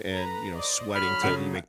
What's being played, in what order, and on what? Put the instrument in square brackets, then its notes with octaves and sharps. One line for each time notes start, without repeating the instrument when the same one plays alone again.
[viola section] A4 B4 A#5
C5 D5 D#5
[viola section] D3 F#3 [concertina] B5 F6
[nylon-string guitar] C#3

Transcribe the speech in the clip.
and you know sweating till you make